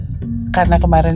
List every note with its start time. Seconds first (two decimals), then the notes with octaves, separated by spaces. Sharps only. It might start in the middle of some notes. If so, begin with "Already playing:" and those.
0.22 A#3
0.65 C2 F2